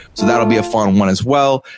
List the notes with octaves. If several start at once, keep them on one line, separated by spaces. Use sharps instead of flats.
A3 F4